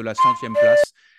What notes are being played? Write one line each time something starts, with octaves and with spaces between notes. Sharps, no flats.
C6
D5